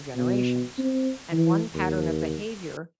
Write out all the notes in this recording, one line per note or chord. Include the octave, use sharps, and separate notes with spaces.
B2
C4
E3
D#2